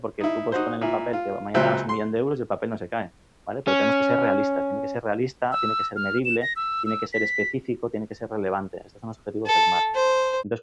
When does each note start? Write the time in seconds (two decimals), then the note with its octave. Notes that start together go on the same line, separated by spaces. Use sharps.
0.21 D#4 E4
0.52 D#4 F#4 C5
0.81 A#2 E4
1.13 F4
1.54 C#2 A#2 F#3 C4 E5
1.89 C6
3.68 C#4
5.52 E6
5.96 F6
6.25 E7
6.42 A#6
6.56 E6
6.86 E6
7.13 B6
9.46 A4
9.95 C5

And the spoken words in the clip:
Porque tú puedes poner en el papel que mañana ganas un millón de euros y el papel no se cae, ¿vale? Pero tenemos que ser realistas, tiene que ser realista, tiene que ser medible, tiene que ser específico, tiene que ser relevante. Estos son los objetivos SMART. Entonces,